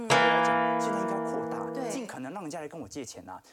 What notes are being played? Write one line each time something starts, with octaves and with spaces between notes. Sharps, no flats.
E3 A#3